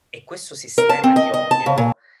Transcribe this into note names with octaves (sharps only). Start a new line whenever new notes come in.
A#4
A5
C4
D#5
D#5
A5
C#3
A#2